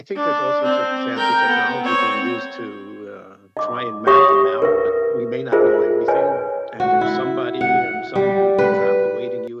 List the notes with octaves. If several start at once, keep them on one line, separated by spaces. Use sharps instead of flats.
D4
C4
A#4 G5
B3
C4 C#5
D#5 D6
G4 C#5 E5 C#6 D#6
A#4 B4 E5
F4 G#4 A#4 C5 D#5 E5
B4 C#5 D#5 G#5
F#4
E4
F#5
G3
B4